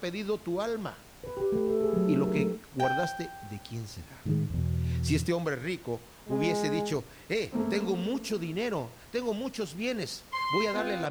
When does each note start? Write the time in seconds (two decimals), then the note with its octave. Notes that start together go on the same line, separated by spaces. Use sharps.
1.24 B4
1.37 G4
1.52 A3
1.66 A4
1.80 G#4
1.93 F#3
2.07 D#4
2.24 A#4
2.36 A3
2.80 G5
4.25 A2 D#3 G#3
4.50 E2 B2
6.27 G#3
7.52 A3 A#3 C4
10.33 C6
10.73 B3 C4 F4